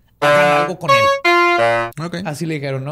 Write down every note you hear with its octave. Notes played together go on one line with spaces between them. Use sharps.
D3
C#5
F4
A#2